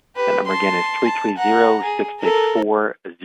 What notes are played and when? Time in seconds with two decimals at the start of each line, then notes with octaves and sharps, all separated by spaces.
0.16 G4 B4
0.47 A5 C6
1.03 A5
1.37 F#5 A#5
1.83 G#4
2.20 A4 A#4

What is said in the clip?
That number again is 330 664